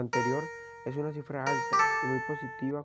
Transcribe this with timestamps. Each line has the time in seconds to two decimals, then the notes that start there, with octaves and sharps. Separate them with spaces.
0.13 A#4
1.47 A#4
1.73 G4
1.79 A4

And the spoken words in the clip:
anterior es una cifra alta y muy positiva